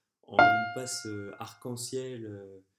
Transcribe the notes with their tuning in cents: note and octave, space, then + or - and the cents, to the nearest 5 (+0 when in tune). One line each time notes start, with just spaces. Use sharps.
F5 +15